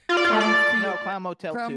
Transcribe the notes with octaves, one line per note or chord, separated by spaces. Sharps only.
F4
D5
F4
A3
D5